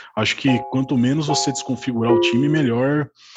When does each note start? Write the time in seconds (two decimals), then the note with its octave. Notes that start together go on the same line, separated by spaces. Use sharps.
0.47 G4 C5 F5 G#5
1.28 G4 C5 F5 G#5
2.09 F4 G#4 C5